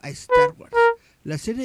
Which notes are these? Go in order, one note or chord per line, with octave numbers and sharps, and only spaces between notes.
B4
A#4